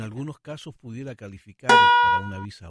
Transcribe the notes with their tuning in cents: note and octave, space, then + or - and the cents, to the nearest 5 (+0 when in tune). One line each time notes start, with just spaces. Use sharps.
B4 -40